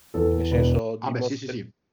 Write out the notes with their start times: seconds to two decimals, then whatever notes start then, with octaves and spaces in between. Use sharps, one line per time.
0.14 E2 A4
0.51 E1 B4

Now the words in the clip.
Nel senso, ah, beh, mostri, sì, sì, sì.